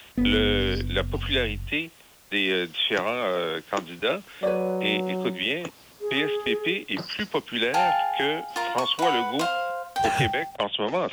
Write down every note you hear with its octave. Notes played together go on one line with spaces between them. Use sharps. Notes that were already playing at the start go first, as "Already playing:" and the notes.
F#1 B3
F#3 B4 C#5 D5
G#4
G#4 F5 G5 A5
F4 A#4
C#6
B4 F#5
C5 F5
G5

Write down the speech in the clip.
le, la popularité des euh, différents candidats. Et écoute bien, PSPP est plus populaire que François Legault au Québec en ce moment.